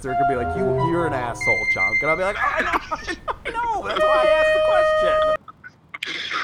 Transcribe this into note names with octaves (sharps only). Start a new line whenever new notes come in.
F5
E2
C3
B5
G#2
C7
D#5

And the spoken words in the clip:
they're gonna be like, "You, you're an asshole, chunk," and I'll be like, oh, "I know, I know. That's why I asked the question."